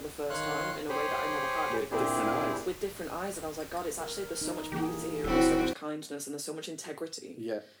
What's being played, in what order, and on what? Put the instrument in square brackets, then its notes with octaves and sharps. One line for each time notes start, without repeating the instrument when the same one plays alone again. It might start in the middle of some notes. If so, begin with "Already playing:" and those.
[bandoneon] D#3 C#5 F5 C6 F#6
G4 G#4 C5 C#5 G#5 B5
A#2 C4 D4 E4 G4 G#4
[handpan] A#4
D#4
[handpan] E3 A#3 G#4 [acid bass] G4
[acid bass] D#1 [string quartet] G3 C4 F#4 [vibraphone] E4 C#5 G5